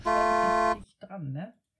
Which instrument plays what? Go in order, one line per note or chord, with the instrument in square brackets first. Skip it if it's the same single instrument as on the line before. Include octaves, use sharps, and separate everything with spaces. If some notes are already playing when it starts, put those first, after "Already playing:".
[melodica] A3 F4